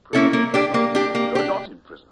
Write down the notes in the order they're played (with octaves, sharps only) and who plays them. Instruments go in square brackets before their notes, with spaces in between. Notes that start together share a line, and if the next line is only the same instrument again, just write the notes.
[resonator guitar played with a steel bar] A#3 C#4 E4 A4
A#3
D4 G4
A#3
D4 G4
A#3
D4 G4